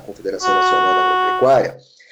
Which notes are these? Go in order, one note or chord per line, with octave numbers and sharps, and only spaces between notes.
F#4